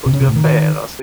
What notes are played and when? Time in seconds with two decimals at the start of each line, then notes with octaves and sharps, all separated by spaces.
0.06 C3
0.14 C#3
0.21 C3
0.28 A2
0.36 D#3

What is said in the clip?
fotografera så